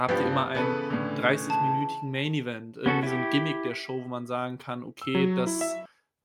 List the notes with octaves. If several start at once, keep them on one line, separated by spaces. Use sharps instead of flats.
G2 F3 B3 G4
C#3 E3 B3 A4 B4
A2 D3
A5
B3 C#4 F#4 A4
E4 G4
E6
F#3
E4
E5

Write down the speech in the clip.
habt ihr immer einen 30-minütigen Main Event, irgendwie so ein Gimmick der Show, wo man sagen kann, okay, das